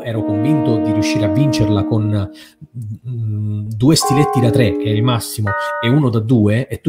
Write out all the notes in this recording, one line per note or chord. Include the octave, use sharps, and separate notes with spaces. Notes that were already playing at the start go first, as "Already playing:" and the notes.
A#3 D#4
G#4 F#5 G5 C6 C#6
D4 G#4
D5 A#5 D#6 F#6 A#6